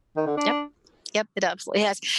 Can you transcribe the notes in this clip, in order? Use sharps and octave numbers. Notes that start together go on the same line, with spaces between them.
D#3
D3
D4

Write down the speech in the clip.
Yep, yep, it absolutely has,